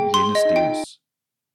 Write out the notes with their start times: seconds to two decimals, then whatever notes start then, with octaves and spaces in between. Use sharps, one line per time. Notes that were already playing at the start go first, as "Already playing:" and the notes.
Already playing: G#4 G5
0.14 C6
0.35 D#5
0.45 D#4
0.56 F4 G5